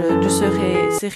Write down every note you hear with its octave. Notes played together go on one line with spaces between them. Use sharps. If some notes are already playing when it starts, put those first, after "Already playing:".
Already playing: E3
F#2 A4
F#2
E3 G#4
E3
G#4